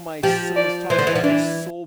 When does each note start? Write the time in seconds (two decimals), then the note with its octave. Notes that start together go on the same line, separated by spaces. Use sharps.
0.23 F3 G4
0.56 D5
0.90 E3 C5
0.99 D3
1.07 E3
1.16 F3
1.24 E3 D4